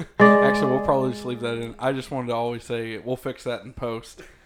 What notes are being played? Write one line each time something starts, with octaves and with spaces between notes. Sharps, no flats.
G#3 D5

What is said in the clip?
Actually, we'll probably just leave that in. I just wanted to always say we'll fix that in post.